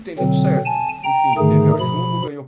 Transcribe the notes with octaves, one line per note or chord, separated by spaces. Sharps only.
B2 D3 F#3 C4
G#5 A5
G5 A#5
G#2 D3 D#3 A3 D#4 G#4
B2 F3 B5